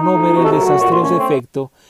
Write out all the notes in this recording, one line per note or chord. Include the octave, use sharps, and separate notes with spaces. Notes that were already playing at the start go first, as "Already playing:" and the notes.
Already playing: D#4
F3 A3
C3 F#4
A4
A#4
F#3 A3
F#4
A#2 F#4
F4
A3 C#4
C4